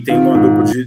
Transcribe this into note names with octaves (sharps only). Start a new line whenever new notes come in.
D#3 F4
G#2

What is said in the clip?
tem uma dupla de,